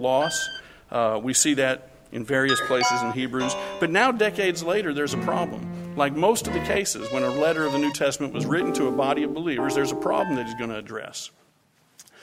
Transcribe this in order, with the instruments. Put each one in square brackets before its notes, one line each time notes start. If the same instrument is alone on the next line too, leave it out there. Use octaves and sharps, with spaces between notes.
[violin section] G6
[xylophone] D#6 G#6
F#5 B5 F6
[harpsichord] G3 C#4 B4 C5 D5 F5
[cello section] F3
F#2 A#2 F3 A3 F#4
F3
D#2 F4 B4
[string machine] C#5
A#5
[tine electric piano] D3 D#3 G#3 C4
B3 C4 D4 G4 A4
D#4 F4 G4 G#4 G5
A5 G6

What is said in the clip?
loss. Uh, we see that in various places in Hebrews. But now, decades later, there's a problem. Like most of the cases, when a letter of the New Testament was written to a body of believers, there's a problem that he's going to address.